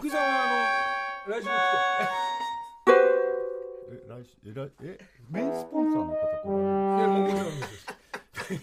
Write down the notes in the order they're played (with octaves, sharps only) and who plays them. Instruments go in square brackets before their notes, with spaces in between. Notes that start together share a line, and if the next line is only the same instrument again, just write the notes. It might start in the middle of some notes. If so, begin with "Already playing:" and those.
[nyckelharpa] C#5 G5
C#5 F#5
A#5
[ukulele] F#4 G4 B4 C5
[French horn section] E2
D#4
D#5
G3